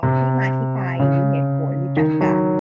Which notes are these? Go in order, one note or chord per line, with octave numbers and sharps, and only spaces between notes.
C3
C#3
D#3
F#3